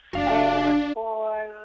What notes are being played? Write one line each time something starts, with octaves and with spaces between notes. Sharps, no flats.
F1 A#3 D4 F#4 F5